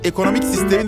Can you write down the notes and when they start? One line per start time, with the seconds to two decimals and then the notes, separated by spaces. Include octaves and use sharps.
0.24 C4 D4 D#4 B4
0.56 G3 A3 F#4 G4
0.72 F4 G4 C#5 D#5 E5